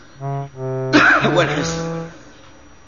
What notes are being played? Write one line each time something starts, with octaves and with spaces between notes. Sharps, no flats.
C#3
C3
C#3
D3
C#3
D3
E3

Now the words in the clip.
والحس.